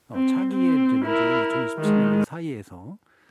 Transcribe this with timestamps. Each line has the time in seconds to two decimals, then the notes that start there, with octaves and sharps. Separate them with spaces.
0.15 C4
0.53 C4
1.05 E4 A#4
1.78 D#3 G#3